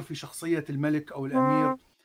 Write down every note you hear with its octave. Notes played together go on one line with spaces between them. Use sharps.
C4